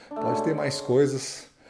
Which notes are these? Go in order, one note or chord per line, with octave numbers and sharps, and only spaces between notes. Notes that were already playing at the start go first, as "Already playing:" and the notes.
D4
A3
B2
C#4
G#3